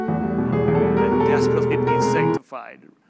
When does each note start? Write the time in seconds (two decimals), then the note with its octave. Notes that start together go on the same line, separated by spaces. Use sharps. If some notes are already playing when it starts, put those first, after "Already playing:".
Already playing: A3 F#4
0.08 E2
0.23 G3
0.38 B2
0.52 E2 G#4
0.68 E2
0.75 A4
0.82 G3
0.97 G#3 A#4
1.12 B2
1.20 A4
1.27 G#3
1.42 B2
1.57 G#3
1.72 B2
1.87 C3 A#4
2.02 G#3
2.17 E3